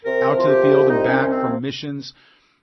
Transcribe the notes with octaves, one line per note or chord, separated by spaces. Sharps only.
C3 A#4
F3
F4
G4
C2
C2 D#4
C#4
C3
C4
F3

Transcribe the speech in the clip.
out to the field and back from missions